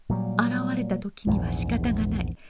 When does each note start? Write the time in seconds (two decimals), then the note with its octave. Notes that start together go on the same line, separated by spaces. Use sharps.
0.09 A#2 F#3 G3
1.27 A#1 E2 G#2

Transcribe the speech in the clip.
現れた時には仕方がない。